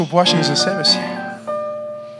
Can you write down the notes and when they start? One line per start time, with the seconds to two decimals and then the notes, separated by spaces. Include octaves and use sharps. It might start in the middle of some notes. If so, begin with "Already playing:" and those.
0.24 D3 F3 A#3 D4 F4 G#5
0.40 G5
0.55 F#5
0.70 G5
0.86 F#3 B3 D4 F4 G#5
1.02 A5
1.16 G5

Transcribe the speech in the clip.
оплашен за себе си.